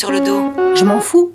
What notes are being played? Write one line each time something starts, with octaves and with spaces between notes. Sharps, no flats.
C#4
F#4
G#4